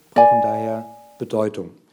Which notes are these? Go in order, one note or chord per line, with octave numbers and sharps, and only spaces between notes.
D5 G#5